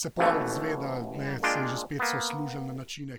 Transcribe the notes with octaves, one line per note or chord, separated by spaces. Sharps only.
A1 D#2 B2 E3 A3
A#2 G#3 D4 F4 G5
A#3 B3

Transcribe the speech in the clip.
se pol zve, da ne, Ja. se je že spet so služili na načine,